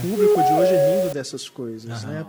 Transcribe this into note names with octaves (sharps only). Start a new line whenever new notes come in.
G#4
F#5
C#5